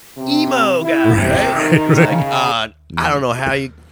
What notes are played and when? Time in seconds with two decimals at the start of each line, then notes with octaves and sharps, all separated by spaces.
0.16 C3
0.81 E4
1.18 C3
1.54 D#3
2.05 C#3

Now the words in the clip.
emo guy, right? right, it's right. like uh, I don't know how you,